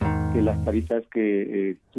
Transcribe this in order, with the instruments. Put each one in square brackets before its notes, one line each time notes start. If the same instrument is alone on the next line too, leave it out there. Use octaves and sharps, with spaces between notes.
[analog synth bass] E2 [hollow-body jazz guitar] G#2 D#3